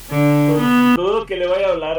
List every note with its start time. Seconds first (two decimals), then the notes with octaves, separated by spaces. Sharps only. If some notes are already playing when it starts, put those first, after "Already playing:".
0.10 D3
0.59 B3